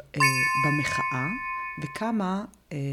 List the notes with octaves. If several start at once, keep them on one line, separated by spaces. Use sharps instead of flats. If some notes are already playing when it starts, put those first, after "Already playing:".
C6 A6 C#7 D#7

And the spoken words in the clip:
אה, במחאה, וכמה